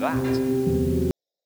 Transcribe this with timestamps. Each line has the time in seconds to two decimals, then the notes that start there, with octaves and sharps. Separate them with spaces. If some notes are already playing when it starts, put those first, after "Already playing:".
Already playing: C4
0.12 C3
0.30 C3
0.48 C3
0.66 E2
0.84 F#3